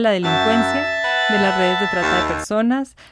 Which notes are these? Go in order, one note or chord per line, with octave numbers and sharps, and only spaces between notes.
F#2 E5 A5 A6
B4 F#5
D#2